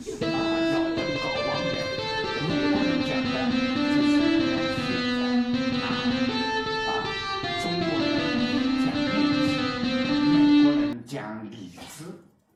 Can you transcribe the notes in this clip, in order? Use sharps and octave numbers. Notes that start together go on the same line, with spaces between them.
E4
C5
C5
D5
C5
C5
A4
G4
D4
C4
C4
B3
C4
D4
D4
E4
C4
C4
B3
C4
B3
B3
C4
A4
A4
G4
F4
E4
D4
B3
B3
D4
C4
D4
C4
D4
C4
C4
B3
C4
C4
D4